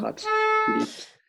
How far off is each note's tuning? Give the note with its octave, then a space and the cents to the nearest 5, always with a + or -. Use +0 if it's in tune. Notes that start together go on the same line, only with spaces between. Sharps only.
A4 -25